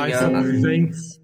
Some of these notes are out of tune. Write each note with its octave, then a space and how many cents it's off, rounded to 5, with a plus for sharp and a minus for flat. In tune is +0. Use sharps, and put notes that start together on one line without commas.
F#3 +0 C4 -15 G#4 +0